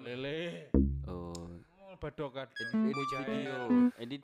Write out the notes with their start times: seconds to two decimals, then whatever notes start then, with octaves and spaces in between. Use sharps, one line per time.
0.74 C#2
2.56 G#6
2.74 A3
2.94 D6
3.27 A3
3.46 F#5
3.70 B3